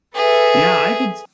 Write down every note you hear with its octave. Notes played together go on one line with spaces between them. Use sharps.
G#4 A4 B4 E5